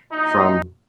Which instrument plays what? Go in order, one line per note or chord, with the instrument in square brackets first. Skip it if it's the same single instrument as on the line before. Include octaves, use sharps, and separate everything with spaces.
[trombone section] A#2 F#3 D#4